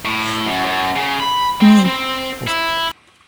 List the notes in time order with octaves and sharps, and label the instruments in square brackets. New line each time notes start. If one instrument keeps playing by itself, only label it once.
[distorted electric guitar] A2
F#2
F#2
C#3
B5
C4
C4
E4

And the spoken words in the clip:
Hm. Prost.